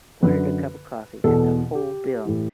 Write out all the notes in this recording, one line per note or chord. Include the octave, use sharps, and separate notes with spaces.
F#2 D3 B4
E2 B2 A4
G4
A2 E3